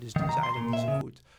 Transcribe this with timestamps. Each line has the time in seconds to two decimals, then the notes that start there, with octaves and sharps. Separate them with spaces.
0.16 D#3
0.29 A#5
0.43 C6
0.57 A#2
0.73 E5
0.88 C#3